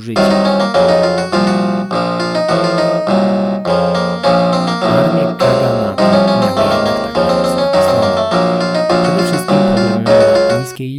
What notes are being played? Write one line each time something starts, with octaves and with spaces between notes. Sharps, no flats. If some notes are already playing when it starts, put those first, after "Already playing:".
C2 C3 D#3 F#3 F4
D#4
C#4
A#3
F2 C#3 F#3 A#3
D#4
F4
F#4
C2 A#2 F3 F4
F#4
A#1 A#2 F3
F4
D#4
A1 A2 F3 F#4
F4
D#4
C2 A#2 F#3
F2 C#3 F3
A#3
A#1 A#2 F3 C#4
C4
A#3
A#1 A2 F#3
C#2 C3 F#3 C4
C2 C3 F3 D#4
C#4
C#4
C4
C#2 C3 D#3 A3
A#3
A#3
D#2 C#3 F3
C4
C4
C#4
F#2 D#3 F#3 D#4
C4
A#3
A3
A#1 A#2 F#3 A#3
F4
D#4
A#1 A#2 F#3 F4
F#4
F4
F#4
C2 A#2 F#3
F4
C#2 C#3 F#3 D#4
F#4
F4
F#4